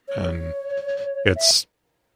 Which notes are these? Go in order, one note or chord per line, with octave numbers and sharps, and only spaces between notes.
C#5
E5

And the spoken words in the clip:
and it's